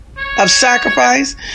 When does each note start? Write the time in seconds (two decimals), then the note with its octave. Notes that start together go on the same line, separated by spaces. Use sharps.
0.18 C#5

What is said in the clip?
of sacrifice.